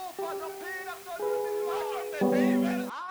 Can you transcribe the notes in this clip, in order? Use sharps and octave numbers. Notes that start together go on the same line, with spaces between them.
G4
G#4 B4
G3 B3 C#5